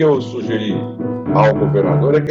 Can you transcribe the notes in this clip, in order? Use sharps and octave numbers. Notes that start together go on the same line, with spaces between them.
A2 F#3 B3
A2 F#3 B3
A2 F#3 B3
A2 F#3 B3
D2 D3 F#3 A3
D2 D3 F#3 A3
D2 D3 F#3 A3
D3